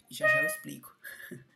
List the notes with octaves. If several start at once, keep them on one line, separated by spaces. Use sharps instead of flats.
D#5